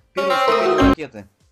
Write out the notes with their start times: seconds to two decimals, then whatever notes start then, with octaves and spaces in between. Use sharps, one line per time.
0.17 C#4
0.30 C4
0.48 A3 A#4 D#6
0.66 F#4
0.78 G#1 C4 C#4 G6